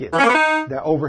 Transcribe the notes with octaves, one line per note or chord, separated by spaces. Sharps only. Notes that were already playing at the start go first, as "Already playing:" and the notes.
E3
C#4
A#3
B3
D#4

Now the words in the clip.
it. Now over